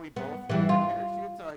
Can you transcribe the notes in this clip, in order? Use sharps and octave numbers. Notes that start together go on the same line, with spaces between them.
B3
E3 G3 D4
F4